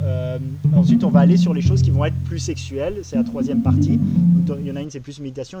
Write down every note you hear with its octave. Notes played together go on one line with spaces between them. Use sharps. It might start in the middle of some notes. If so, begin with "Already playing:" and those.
Already playing: G2 D3
D3
F3
A#3
G3
F3
F2 C3
A#3
C4
A#3
G2 D3 C4
D4
A#3
G3
F3